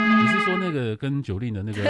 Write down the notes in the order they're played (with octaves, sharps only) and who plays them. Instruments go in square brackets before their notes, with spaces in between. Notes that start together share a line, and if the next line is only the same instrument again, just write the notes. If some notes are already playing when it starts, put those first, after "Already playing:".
Already playing: [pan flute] A3 [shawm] G#4